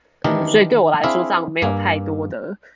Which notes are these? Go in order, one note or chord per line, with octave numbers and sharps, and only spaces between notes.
D#3 E3 D4 G4 A#4 D#5
C4 D4 E4 G#4 E5 F5
G2 A#3 G#5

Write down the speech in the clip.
嗯，所以对我来说上没有太多的